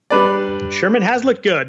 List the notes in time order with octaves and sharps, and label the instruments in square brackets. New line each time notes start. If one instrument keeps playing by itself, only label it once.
[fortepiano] G3 D4 B4 D5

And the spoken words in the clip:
Sherman has looked good.